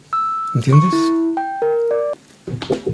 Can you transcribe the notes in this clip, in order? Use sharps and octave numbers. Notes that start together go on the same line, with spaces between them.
E6
C#6
E4
G5
A#4
D5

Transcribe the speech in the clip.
¿Entiendes?